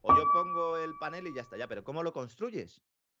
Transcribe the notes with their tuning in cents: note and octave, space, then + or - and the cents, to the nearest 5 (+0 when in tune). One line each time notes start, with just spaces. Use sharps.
D6 -40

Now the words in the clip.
O yo pongo el panel y ya está. Ya, pero ¿cómo lo construyes?